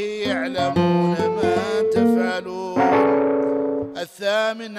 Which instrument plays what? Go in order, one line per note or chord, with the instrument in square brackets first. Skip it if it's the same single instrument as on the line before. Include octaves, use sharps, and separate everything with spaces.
[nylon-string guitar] C4
C#3
F3
A4
F4
A3
A#3
[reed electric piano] C4 C#4 A4 F5 F#5 A#5
C#4 G#4 A4 B4 C#5 D5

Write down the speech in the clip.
يعلمون ما تفعلون. الثامن